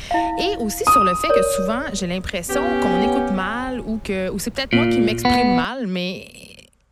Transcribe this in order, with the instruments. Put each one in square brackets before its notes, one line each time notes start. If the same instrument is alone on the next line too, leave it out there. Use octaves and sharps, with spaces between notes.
[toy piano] E4 F5
[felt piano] D#6
[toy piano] A#4 C#5 D5
[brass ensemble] B3 C#4 [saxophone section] G4
[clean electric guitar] A#2
B3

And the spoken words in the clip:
Et aussi sur le fait que souvent, j'ai l'impression qu'on écoute mal ou que ou c'est peut-être moi qui m'exprime mal, mais